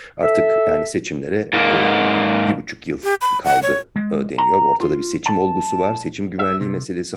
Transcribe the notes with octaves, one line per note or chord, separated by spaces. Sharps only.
A4 E5
G#2 A#3
G4
B5
F#5
C#5
G#3
A#5
F4
A5
E5
C3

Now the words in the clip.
artık yani seçimlere e, bir buçuk yıl kaldı e, deniyor. Ortada bir seçim olgusu var. Seçim güvenliği meselesi